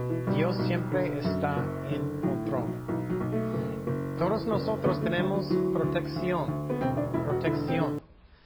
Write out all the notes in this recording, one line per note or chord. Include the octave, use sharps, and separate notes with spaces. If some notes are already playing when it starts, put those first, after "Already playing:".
Already playing: B2
E3
B1 G3
B1
D3
F#2
F#1
D3
A2 F#3
E3
B1
F#3
B1 E3
F#3
B1
A3
F#1
F#1
E2
F#1
D2 B3
A3
D2 G3
F#3
E3 F#3
D2
D2
D2
B3
E1 C4
D4
E1 E4
F#4
D3 E4
C4
D3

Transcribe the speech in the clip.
Dios siempre está en control. Todos nosotros tenemos protección, protección.